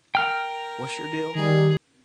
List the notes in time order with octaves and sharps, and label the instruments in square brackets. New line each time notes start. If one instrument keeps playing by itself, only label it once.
[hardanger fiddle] A#4 [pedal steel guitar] G5 F6
[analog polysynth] D#3 G3 [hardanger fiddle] G#4